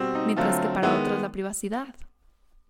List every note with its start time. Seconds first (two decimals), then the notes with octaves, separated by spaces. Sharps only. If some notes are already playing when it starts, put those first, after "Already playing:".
Already playing: B2 G3 C4
0.15 D#4
0.37 D3 F#3 A3 C4 F4
0.82 D#3 G#3 B3 E4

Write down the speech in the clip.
mientras que para otras la privacidad.